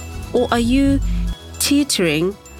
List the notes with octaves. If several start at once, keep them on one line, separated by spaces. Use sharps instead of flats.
G#2
F1 C#4
G1 F3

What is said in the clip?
Or are you teetering